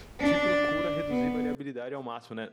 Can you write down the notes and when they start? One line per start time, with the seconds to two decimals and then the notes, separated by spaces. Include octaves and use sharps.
0.20 D4
1.09 B3